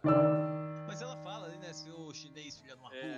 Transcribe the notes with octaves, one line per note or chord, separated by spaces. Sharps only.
D#3 D5 E6